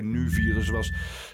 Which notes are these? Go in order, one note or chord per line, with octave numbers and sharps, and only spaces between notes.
E2
B1 A6